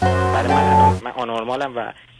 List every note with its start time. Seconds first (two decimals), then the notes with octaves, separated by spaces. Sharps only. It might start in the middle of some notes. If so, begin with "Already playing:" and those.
0.02 F#2 F#4 C5
0.49 D3 G5 A5